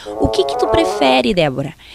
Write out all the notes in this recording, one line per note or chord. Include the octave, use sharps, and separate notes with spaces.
G#2
A2
C#3
B3
A3
F#3
G#3